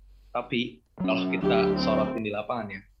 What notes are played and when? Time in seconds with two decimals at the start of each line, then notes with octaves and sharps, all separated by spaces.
1.00 F#3 C#4
1.42 D2 F#3 D4 G4
1.77 C4